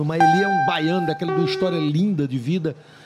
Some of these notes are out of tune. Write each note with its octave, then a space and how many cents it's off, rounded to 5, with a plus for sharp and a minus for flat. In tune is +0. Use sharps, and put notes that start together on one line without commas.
G5 +0
F#4 +45